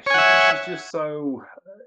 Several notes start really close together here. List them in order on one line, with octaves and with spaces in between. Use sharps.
C#5 G#5 F#5 E5